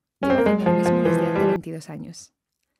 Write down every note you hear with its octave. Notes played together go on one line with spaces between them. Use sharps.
C#4
C4
A#3
G#3
F3
F3
E3
G3